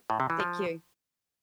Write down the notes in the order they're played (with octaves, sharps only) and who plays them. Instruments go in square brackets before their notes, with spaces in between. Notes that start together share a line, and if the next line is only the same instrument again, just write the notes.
[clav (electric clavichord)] A2
C3
E3
F3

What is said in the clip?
Thank you.